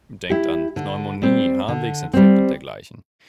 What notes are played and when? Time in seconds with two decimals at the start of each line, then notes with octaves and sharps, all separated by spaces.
0.30 E4 G4
0.76 D3
1.22 G3 C4
1.68 D3
2.13 G3 C4